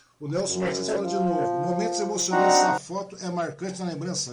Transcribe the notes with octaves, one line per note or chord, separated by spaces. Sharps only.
F#2
F3
C4 D4 D#4 F#4 F#5 A#5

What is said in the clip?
O Nelson Martins fala de novo. Momentos emocionantes, essa foto é marcante na lembrança.